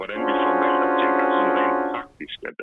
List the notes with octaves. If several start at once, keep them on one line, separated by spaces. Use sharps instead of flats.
C#4 D4 F4 F#4 G#4 C5